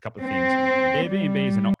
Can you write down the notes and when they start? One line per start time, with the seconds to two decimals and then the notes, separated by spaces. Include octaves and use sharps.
0.22 C4
1.08 G3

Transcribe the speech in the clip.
couple of things. Airbnbs are not